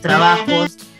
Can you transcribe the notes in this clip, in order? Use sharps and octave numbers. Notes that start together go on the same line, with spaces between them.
G3
A3
D4